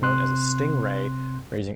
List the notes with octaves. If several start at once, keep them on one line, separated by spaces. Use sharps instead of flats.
C3 C4 C6 F#6